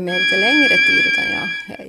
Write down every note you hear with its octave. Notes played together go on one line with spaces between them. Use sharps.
G#6 D7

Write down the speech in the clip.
med lite längre tid, utan jag, jag,